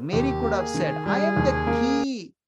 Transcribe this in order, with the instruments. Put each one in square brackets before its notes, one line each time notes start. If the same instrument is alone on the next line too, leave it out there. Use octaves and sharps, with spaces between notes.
[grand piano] D#2 [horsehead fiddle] G4
[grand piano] A#3
[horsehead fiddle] G#4
[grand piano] D#3
[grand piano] G3 [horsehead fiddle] G#4
[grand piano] D#2
A#3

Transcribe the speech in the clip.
mary could have said i am the key